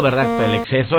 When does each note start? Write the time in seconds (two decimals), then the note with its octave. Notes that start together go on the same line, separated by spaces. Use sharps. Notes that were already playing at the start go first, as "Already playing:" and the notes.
0.22 A#3